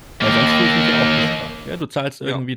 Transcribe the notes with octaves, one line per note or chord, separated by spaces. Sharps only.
D#2 A#3